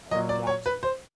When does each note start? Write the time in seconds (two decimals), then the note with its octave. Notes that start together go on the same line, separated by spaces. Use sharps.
0.11 A#2 F#3 D#5
0.29 D5
0.47 C#5
0.66 B4
0.83 C5